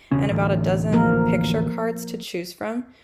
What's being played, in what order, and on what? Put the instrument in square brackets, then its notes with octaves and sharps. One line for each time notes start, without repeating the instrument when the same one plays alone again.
[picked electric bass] E1 C#3 C#4
A1 D2
[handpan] F3 A#3 A#4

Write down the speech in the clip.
and about a dozen picture cards to choose from.